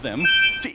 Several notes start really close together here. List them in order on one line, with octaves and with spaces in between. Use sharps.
D7 E7 G6